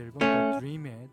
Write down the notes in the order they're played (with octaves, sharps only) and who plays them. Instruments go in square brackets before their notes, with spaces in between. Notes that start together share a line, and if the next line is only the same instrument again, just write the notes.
[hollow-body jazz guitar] A3 C#4